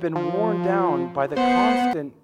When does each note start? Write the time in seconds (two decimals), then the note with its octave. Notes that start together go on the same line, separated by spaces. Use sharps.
0.16 F3
1.36 B3 C5 F#5